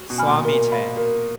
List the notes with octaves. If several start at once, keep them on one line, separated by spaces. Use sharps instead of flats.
B2
G#5 B5 F6
A#2
A#4
F5 B5
A#4